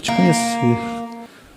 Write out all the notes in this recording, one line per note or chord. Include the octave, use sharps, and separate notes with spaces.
A#3